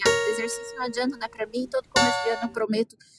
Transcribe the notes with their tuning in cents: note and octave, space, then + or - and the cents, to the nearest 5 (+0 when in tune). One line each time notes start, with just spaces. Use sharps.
A#4 +0 C#5 +0
C#5 +30 F#5 -40 A5 +35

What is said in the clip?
Ah, fazer exercício não adianta, não é para mim, todo começo de ano eu prometo